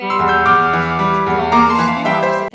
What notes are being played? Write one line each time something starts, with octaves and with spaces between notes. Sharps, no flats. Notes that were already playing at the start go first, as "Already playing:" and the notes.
Already playing: G3
C6 E6
E2
E6 G6
E2 D6 F6
E3
G3
E2
A#3 A#5 D6
A5 C6
E3
F5 A5
G3 E5 G5
C5 E5